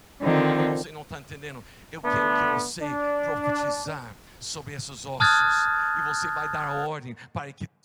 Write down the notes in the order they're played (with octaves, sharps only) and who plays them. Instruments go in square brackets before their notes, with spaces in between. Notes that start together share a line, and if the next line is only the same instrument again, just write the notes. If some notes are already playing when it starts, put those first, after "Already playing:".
[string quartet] D3 D#3 F3 C4 D#4
[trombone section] D3 A3 B3
D4
[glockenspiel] A5 D#6 F6 F#6 G#6 A6